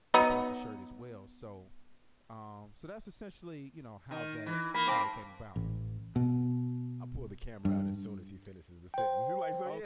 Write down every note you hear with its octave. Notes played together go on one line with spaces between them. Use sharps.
F#3 B3 D#4
D#3
E3
A#3 B5
C4 F5 A5 D6
A1
B2
G2
C5 G5